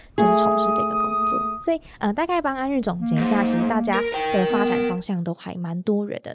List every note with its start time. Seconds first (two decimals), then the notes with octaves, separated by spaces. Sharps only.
0.18 A3 G#4 D#6
2.99 A#3
3.18 G#2
3.94 A#4
4.13 A#4 G5
4.50 B3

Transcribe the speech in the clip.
就是从事这个工作。所以呃，大概帮安日总结一下，其实大家的发展方向都还蛮多元的。